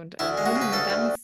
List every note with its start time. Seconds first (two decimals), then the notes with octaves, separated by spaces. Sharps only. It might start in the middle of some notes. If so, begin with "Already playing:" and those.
0.19 D2 E4
0.37 G#3
0.46 F#4
0.56 C#3
0.62 B4
0.73 D2 A4
0.90 D2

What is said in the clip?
und alle Hunde mit Dummies